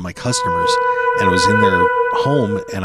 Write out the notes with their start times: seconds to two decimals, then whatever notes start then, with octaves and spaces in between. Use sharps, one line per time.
0.16 B4
0.60 A#4